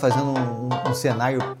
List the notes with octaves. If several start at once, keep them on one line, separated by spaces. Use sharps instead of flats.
D4
E3
F3
B4
E4
G3